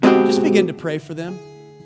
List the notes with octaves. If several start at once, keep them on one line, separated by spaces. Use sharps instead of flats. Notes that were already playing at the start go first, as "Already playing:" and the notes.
B2 G#3 C4 C#4 F#4 G4